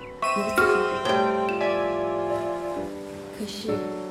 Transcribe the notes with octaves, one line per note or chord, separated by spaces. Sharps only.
C4 E5 C#6 D#7 E7
F#4 G#4 F6
A2 G3 G5
F3 E7
D5 E5 G#5